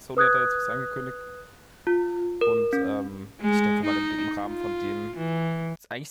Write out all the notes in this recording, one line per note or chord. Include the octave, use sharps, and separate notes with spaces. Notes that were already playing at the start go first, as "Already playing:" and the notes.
B4 D#6 F#6 G#6
F4
A#4
C#4
G#3
D#4
F4
E3